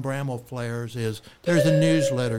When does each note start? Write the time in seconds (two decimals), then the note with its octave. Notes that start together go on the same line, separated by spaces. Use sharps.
1.46 C5
1.56 D5
1.65 C#5